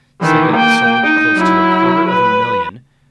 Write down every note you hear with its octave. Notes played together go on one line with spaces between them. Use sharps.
D#3 E3
A#3 G5
D#4
F#3 E4
B4